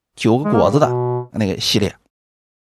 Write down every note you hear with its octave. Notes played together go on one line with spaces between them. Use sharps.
G#3
A#3
G3
C#3
B2